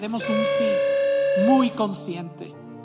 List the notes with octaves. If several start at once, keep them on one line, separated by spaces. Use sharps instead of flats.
C5 C#5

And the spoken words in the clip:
demos un sí, muy consciente,